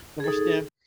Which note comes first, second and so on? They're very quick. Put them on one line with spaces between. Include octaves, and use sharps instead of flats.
G#4 A4 D#4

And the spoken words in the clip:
No właśnie